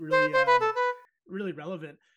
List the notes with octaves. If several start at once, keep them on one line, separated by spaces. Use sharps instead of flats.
C5
C5
B4
A4
B4